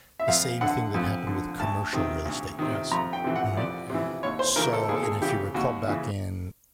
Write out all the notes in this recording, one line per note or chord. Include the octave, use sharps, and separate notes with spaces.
E5
F2 F5
D3 F#5
F2
D3
D2 A5
C3 D#3
D2
C3 D#3
F2 A#5
G5
C3 E3
F#5
F2 D5
C3 E3
D#2 C#5
C5
C#3 E3 A#4
A4
D#2 G#4
A4
G#4
C#3 E3 G4
D#2 F#4
C#3 E3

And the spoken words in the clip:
the same thing that happened with commercial real estate. Yes. All right. Yeah. So, and if you recall back in